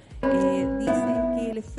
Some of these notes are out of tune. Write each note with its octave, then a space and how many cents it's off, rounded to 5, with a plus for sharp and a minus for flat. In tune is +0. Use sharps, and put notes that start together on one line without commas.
C#4 -35 B4 -10
B3 +0 E4 +0